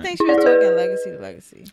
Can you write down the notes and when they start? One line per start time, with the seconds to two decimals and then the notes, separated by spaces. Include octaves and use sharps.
0.20 E4
0.29 D5
0.38 G#4
0.46 B4